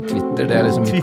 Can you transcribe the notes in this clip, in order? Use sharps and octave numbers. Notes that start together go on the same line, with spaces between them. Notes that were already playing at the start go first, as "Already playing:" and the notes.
Already playing: A3
C4 F#4
C#3
F#3 A3 C4 E4
F#3